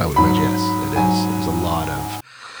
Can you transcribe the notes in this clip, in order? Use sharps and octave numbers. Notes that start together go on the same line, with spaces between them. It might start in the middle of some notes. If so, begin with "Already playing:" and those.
G#2 F#3 B5
G#2 F#3 G#5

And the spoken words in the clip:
I would imagine. yes it is there's a lot of